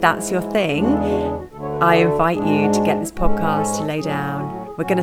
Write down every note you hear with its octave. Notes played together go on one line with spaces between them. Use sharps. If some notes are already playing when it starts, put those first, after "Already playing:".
Already playing: G#2 E3 G#3
F#4
F#4
E4
F#4
E2 C#3 G#3 D4 A4
F#4
A4
G#4
F#4
G#4
F#4
D2 D3 A3 A4
C#5
B4
G#4
A4
G#2 G#3 D4 G#4
F#4
F#4
F#4
F#4
E4
G#2 G#3 C#4 F#4
A4
B4
A4
B4
A4
A2 F#3 C#4 G#4
F#4
F#4
G#4
A2 F#3 C#4 F#4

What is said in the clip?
that's your thing, I invite you to get this podcast to lay down. We're going to